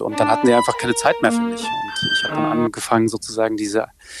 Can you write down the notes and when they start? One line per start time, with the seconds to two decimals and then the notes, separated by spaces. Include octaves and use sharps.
0.11 D4
0.48 B5
0.79 A#4
1.24 A#3
1.66 A5
1.95 G6
2.32 D#3